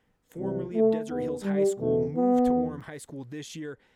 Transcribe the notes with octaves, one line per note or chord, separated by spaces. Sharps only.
C2 C3 E3 G3
A3
D#2 D#3 B3
G3
E2 B2 A3
B3
E2